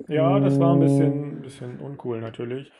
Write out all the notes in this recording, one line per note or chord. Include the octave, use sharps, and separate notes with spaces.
C#3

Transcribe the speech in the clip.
Ja, das war ein bisschen, bisschen uncool natürlich.